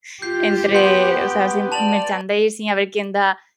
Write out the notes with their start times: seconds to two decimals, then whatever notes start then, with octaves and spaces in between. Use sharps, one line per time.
0.22 F4 G4 G6 C7
0.75 B3 C6 G6
1.06 G5
1.72 D5 A5 F7 F#7